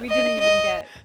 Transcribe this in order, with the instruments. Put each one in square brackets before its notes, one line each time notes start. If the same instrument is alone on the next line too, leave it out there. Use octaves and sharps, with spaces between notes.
[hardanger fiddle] D#5
D#5